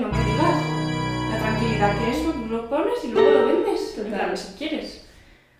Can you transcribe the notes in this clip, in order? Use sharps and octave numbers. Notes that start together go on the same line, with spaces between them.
B1 D#3 B5 G#6 D7
G4 A4 A#5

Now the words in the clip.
No me digas la tranquilidad que eso, tú lo pones y luego lo vendes, en Total. plan, si quieres.